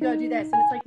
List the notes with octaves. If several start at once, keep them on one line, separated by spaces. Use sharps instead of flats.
D#4
G#5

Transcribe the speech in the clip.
go do this." And it's like,